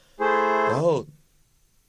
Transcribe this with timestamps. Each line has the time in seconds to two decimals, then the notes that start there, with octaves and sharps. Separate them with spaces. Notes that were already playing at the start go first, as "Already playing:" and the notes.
0.20 A3 E4 G#4 C5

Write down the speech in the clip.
然后，